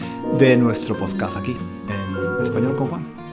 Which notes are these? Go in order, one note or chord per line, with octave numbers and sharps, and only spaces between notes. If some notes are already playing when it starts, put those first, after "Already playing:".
B3 D#4 F#4 A#4 B4 D#5
F#2 G3
C#6
F#4 B4 F6
A2 C#3 B3 A4 A#4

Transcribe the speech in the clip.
de nuestro podcast aquí en Español con Juan.